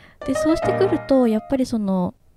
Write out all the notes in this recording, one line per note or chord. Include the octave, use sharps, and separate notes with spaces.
D5
D#5
E5
A#1 A#2 G3 A#3 D#5 F5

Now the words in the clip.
でそうしてくるとやっぱりその